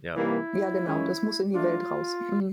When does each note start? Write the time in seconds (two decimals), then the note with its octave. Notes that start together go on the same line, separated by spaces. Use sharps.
0.15 C3 E3 G3 A#3 D#4 E4
0.84 F#2 D#3 G#3 C#4 F4
1.54 F#3 A3 D4 F4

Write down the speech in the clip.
Ja. Ja, genau, das muss in die Welt raus. Mhm.